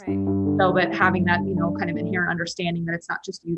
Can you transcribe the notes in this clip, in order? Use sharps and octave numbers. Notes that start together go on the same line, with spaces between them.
G2
G2
D3
G3
E4
G1
G1
G2
D4
D4
A2